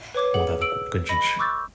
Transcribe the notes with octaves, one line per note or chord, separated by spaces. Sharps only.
B4 C#5 D6 G#6
G#4 F#5 F#7
E6 D7 F#7
D#5 B5 A#6
C#6 D6 E6 F#6 G6 A6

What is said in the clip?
莫大的鼓励跟支持。